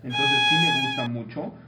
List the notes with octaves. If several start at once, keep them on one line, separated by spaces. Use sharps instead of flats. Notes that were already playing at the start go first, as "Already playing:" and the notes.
G#5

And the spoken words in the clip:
Entonces sí me gusta mucho.